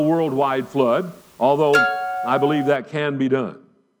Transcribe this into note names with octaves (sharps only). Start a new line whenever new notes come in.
C#5 F#5 F6